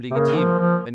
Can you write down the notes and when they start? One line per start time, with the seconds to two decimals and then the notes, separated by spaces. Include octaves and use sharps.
0.11 C3
0.16 C#3 A#3
0.37 F3
0.59 F3